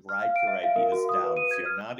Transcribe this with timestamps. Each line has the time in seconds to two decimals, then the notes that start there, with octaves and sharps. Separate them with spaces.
0.09 F6
0.22 F5
0.36 D7
0.47 E5
0.63 F5
0.76 A#4
0.92 F#4
1.09 D#6
1.24 B4
1.37 D#7
1.51 G#6
1.66 F6